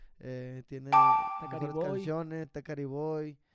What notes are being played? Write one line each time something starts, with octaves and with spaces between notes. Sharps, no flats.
G5 A5 D6